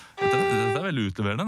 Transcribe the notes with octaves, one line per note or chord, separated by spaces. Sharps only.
G4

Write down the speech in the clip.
dette, dette er veldig utleverende.